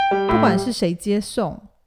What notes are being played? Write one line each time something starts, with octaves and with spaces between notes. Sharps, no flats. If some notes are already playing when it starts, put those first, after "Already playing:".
Already playing: G5
G3
A2
G3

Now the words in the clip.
不管是谁接送，